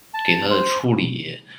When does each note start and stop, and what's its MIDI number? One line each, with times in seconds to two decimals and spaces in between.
0.14 0.45 81
0.50 0.79 72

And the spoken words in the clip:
给他的处理，